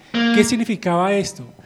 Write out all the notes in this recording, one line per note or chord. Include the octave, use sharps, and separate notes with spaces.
A#3